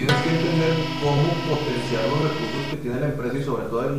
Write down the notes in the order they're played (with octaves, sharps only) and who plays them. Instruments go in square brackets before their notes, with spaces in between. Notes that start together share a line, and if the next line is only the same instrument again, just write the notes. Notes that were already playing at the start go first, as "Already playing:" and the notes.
[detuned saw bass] C3 [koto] B3 [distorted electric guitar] D#4 E4